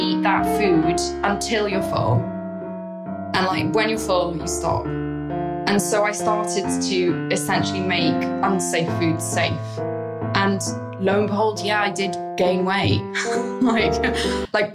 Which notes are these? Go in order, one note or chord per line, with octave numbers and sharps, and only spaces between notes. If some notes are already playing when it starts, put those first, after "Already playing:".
Already playing: F#3 D#4
C#2
A4
G#4
G4
F#4
C#2 F4
C#2
G2 E4
F#3
F#3
G2
D3 D#4
D2
D2 F4
D3
F3
F3
F3
F2
D3
G2
F3 C4
F3
A2
A2
E3 A#3
A2 B3
A2 B3
A2
F3
F3
G3
G3
A#3
G3 B3
D2 A#3
G3 B3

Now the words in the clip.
eat that food until you're full. And like when you're full, you stop. And so I started to essentially make unsafe food safe. And lo and behold, yeah, I did gain weight. like like